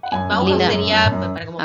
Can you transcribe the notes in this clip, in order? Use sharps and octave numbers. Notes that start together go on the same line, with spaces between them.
F#5
F#2 G#5
F#2
G#3
F#2
F#2
F#2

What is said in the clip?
Eh, Bauhaus linda. sería, p- para, como Ah.